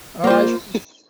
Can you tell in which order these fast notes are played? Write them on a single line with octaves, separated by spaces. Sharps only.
A#3 C5 F4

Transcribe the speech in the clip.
All right,